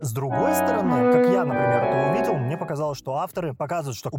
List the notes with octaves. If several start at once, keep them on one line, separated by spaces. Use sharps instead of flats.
F#2 C#4 D#4 E4 F#5 G#5
B3
G1 A#2 B4 D5 G5
C2 C3 A3 F#4 C#5 G#5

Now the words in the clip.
С другой стороны, как я, например, это увидел, мне показалось, что авторы показывают, что у